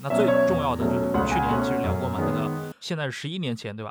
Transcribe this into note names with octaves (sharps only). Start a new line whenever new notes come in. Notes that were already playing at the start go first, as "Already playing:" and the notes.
B2 F#3 C#4 E5
C#5
E2
B2 F#3 A3 C#4
C#2 F#5
G#5
B2 A3 C#4 F#5
F#2
D#3 G#3 B3